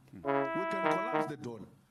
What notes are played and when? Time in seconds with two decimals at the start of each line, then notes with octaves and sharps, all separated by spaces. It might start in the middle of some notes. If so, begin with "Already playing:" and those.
0.25 C#3 E4
0.84 D#3
1.13 D#3